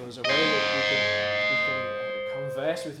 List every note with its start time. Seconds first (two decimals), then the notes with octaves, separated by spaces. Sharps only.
0.25 C5 D#5